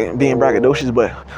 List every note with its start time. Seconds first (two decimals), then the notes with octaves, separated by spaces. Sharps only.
0.19 A#2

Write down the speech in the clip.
being braggadocious, but